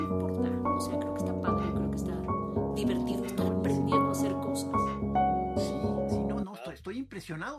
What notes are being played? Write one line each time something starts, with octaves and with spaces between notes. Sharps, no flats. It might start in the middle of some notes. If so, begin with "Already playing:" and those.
Already playing: F#2 D6
F#2
B3
D4 C#6
D4
F#2
C#2 D6
C#2
F#3
C#2 C#6
C#2
B2
G3
F#2
C#3
C#4 C#6
C#4
C#4
C#2 C#6
C#2
F#5
F#3
C#2 D5
C#2
C#5
C#2